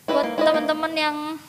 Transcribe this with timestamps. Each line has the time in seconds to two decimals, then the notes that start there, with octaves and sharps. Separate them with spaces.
0.08 E4 B4 D#5
0.23 A#3
0.38 E4 B4 D#5
0.54 A#3